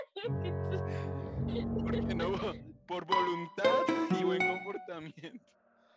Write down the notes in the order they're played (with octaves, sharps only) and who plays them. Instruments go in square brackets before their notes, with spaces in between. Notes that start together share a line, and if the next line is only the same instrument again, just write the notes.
[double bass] F#2 C#3
F#1 B1
[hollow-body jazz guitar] B5
C5
E4
F#3
F#5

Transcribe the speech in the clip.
porque no, por voluntad y buen comportamiento.